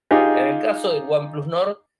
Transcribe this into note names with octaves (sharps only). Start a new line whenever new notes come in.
D#4 F4 G4 G#4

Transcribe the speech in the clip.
En el caso del OnePlus Nord,